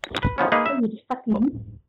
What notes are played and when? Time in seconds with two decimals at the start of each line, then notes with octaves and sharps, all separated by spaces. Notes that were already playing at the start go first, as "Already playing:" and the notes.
0.23 B4
0.38 D#3 F3 B3 C#4
0.52 G#3 A#3 D#4 G#4 B4
0.66 E5